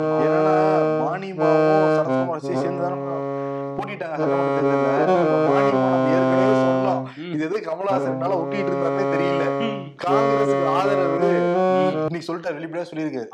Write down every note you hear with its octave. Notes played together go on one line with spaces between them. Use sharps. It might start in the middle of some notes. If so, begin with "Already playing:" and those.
Already playing: D#3
D#3
C3
C#3
C3
C#3
D#3
C#3
C#3
D#3
F#3
F3
D#3
C#3
C3
C3
C#3
C3
C#3
C#3
C#3
C#3
F3
F#3
D#3